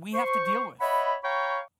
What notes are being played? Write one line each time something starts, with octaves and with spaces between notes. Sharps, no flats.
C5 C#6
C#5 D#5 E5 F#5 B5
C#5 F5 G5 A#5 B5 C#6